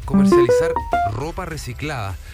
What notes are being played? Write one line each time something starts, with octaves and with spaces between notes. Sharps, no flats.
G3
F4
B4
A#5
F5